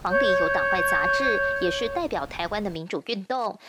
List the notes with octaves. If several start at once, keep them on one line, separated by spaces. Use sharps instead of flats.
C#5 G6